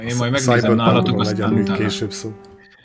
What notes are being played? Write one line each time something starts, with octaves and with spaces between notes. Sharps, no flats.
D#5
F#3
G3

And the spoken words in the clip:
Én majd megnézem nálatok, aztán utána... később szó.